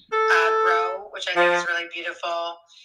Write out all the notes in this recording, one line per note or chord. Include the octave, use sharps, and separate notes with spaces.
A4
F3